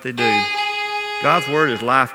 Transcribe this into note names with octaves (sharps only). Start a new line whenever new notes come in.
G#4
G#4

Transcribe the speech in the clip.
they do. God's word is life